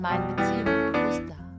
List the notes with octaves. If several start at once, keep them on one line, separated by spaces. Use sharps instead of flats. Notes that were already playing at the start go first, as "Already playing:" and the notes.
Already playing: F#3
B2 G3
E3 G3 B3
E3 A3 C#4
E3 B3 D4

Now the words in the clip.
meinen Beziehungen bewusster